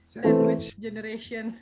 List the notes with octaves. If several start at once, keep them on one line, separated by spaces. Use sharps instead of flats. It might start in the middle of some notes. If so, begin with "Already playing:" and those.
E3 A3 C4